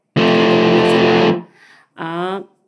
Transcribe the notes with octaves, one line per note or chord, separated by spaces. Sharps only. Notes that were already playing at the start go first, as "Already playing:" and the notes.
F3 A3